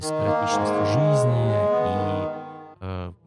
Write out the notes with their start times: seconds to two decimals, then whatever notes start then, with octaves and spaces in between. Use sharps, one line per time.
0.02 D#3
0.26 A#3
0.51 G#2
0.74 D#3
0.98 G#3
1.22 D#2
1.47 G#3
1.70 B3
1.94 D#3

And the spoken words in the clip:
скоротечности жизни и, э,